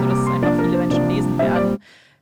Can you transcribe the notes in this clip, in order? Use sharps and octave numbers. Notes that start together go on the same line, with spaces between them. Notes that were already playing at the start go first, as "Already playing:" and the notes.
Already playing: C3 G3 A#3
D6
C6
C3 F3 A#3 D4 D5
A#4
C5
C3 F3 A#3 D4 D5
A#2 G3 C4 E5
D5